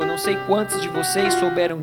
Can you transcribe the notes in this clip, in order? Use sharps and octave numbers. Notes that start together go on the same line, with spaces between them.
G4
G4
G4
F#4
F#4
F4